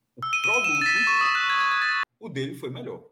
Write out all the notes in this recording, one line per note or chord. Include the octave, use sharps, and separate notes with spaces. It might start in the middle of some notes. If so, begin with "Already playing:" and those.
E6
D#7
D#7
D#7
E7
D#7
A6
B6
A6
C#6
D#6
F#6
G#6
G#6
G#6
A6